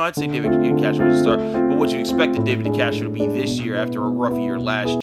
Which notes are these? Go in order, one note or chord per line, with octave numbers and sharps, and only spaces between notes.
D3
A3 C4 F4
D3
A3 C4 F4
A3
C4 F4
A3
C4 F4
A2
G#3 D4 G#4
A2
G#3 D4 G#4
B2
B3 E4
B2
B3 E4
B2
B3 E4 G#4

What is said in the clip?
I'd say David DeCastro was a star, but what you expected David DeCastro to be this year after a rough year last